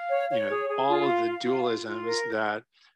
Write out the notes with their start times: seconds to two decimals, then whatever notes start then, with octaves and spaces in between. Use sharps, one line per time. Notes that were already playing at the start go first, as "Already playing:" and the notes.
Already playing: F5
0.10 C#5
0.30 C#5
0.49 G#4
0.69 G#4
0.88 F4
1.07 F5
1.27 F5
1.46 F4
1.65 F4
1.85 F4
2.04 A#4